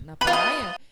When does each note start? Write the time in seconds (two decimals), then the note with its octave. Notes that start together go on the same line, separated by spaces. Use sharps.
0.21 B4
0.27 F4
0.33 D#5